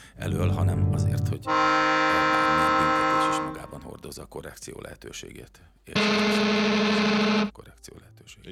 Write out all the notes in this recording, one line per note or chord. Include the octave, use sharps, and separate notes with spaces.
G1 F#2 A2 D3 G3
D#3 C4
G#3 A3